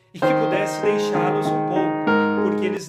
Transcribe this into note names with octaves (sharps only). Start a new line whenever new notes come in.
D#3 C5
D#4
G#3
D#3
D#3
D#4
G#2 A#4
G#3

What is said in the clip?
e que pudesse deixá-los um pouco, porque eles